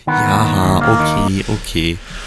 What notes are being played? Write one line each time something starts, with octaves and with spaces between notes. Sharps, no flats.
D#3 B3
D#2
D#3
D#2
D#2 A#3
D#3